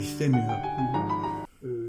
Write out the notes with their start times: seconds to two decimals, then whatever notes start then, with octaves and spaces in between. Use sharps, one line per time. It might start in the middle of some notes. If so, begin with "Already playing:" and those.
Already playing: D2 D3 G3
0.33 F#5
0.49 G5
0.63 G#5
0.78 G#5
0.94 G#1 G#2 F3 G#3 A#5
1.09 B5
1.23 A#5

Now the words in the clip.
istemiyor. Hı hı. Ee,